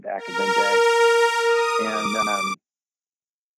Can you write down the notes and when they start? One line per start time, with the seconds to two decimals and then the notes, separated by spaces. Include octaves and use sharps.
0.18 A#4
1.47 D#6
1.81 D6